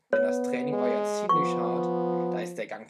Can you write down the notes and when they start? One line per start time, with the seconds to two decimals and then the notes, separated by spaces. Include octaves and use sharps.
0.13 B3 C#5
0.71 G#3
1.29 F3 B3 C#6